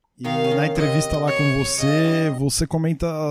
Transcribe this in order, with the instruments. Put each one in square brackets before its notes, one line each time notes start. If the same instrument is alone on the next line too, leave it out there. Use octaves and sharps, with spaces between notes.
[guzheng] D#3 D#4 [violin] F5
[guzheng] C#4
D#3 D#4
[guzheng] C3 C4 [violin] D#5
[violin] C#5
[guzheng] C#3 C#4 [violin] D#5
[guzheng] G2 G3